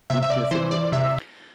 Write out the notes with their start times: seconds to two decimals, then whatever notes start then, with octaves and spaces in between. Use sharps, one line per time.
0.10 C3 E5
0.22 E5
0.30 D5
0.51 E3 C5
0.71 D5
0.92 C3 E5